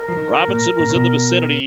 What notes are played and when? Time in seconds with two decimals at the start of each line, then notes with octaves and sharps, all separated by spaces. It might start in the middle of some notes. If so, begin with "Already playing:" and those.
Already playing: A#4
0.08 F3
0.17 D#3
0.48 A#2
0.79 A#2
0.90 C#3
0.95 B2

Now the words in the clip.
Robinson was in the vicinity.